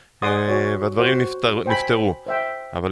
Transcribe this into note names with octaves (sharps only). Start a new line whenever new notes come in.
G#4 D5 F#5 C6 D6 D#6
F#4 C#5
F#4 C5
C5 G5 G#5 B5
C5 E5 G5